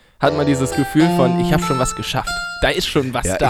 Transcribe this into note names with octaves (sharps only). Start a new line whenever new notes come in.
E2
G4
F3
A4
F5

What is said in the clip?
hat man dieses Gefühl von, ich habe schon was geschafft. Da ist schon was Ja, da.